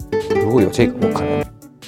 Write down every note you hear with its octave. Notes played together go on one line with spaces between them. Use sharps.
A4
A4
G4
D4
B3
D3 A3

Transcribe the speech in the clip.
如果有这个，我可能